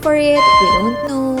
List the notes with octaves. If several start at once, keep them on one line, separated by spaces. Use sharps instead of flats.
D5
D5
D#5 C6
D5
D5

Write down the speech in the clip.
for it. We don't know.